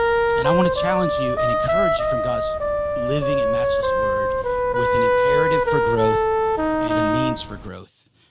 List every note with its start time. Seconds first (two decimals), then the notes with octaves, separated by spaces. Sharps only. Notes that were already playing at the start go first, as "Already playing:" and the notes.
Already playing: A#4
0.45 C5
0.76 D5
1.37 D#5
1.68 E5
1.99 D#5
2.60 D5
3.21 C#5
3.83 C5
4.44 B4
4.74 B4
5.66 A#4
5.96 A4
6.57 D#4
6.89 D#4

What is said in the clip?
and I want to challenge you and encourage you from God's living and matchless word with an imperative for growth and a means for growth.